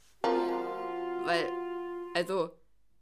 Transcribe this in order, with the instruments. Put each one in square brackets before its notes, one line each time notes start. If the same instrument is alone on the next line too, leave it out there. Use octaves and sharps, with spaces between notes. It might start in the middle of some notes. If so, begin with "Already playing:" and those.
[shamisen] F3 [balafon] C4 A#4 A#5 [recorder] F4 [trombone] F#4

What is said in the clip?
Ja. Weil, also,